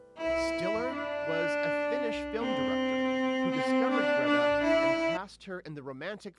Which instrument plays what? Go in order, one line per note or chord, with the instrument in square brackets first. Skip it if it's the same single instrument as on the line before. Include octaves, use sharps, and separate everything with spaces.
[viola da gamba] E4
D4
C4
C4
D4
D4
E4